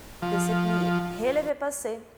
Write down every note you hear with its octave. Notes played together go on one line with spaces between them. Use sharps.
F3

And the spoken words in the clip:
descer plié, relevé passé,